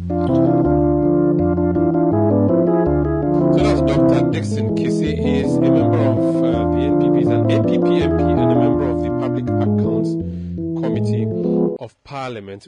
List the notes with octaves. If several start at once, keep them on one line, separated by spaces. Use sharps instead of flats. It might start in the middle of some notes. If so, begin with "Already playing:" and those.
Already playing: F2
D4 F4
C3 E3 C4 E4
D4 F4
D2 D4 F4
D3 F3
F2 D4 F4
D4 F4
E3 D4 F4
D4 F4
G#2 E4 G#4
B3 D4
F3 C4 E4
E4 G#4
D2 D4 F4
E4 G#4
D3 F3 D4 F4
C4 E4
D2 D4 F4
C4 E4
C3 E3 C4 E4
D4 F4
G#2
A3
E3 G#3
G#3
E2 A3
A3
G#3 B3
C3 E3 B3 D4
C4 E4
A2 D4 F4
C4 E4
E3 C4 E4
C4 E4
E2 D4 F4
D3 F3
A2 D4 F4
C4 E4
F3 B3 D4
D4 F4
E2 E4 G#4
G#4
D4 F4
B2 E4 G#4
D4 F4
E2
B2
G#2 D4 F4
G#3
E3 A3
F2
E3
A3
A2 G#3
A3
F3
G#3 B3